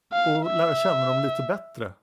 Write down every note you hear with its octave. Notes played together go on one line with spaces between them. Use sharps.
F5
E5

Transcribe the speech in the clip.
och lära känna dem lite bättre.